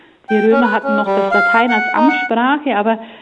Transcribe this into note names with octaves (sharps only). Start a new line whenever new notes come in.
G5
C#4
B4
C#4
G3
F5
F#5
D#4
F#5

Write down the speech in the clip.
Die Römer hatten noch das Latein als Amtssprache, aber